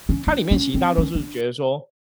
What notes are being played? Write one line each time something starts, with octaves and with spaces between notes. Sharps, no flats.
C#4
D4
C#4
C4
C#4
D4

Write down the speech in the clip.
它里面其实大多数觉得说，